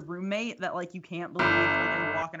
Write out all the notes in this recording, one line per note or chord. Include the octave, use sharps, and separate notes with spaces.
G1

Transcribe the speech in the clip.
roommate that like you can't believe like is walking